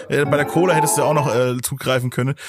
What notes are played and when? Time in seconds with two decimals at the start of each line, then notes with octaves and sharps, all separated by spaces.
0.25 C#4 F#5
0.40 F4 A4 G5
0.55 C#4 G#5
0.65 G#5
0.70 F4 A4 A5
0.85 E4
1.00 A4 A#5
1.16 E4 A5